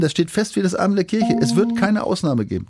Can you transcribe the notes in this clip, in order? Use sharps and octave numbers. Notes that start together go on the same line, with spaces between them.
A#3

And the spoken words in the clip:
Das steht fest wie das Arm der Kirche. Es wird keine Ausnahme geben.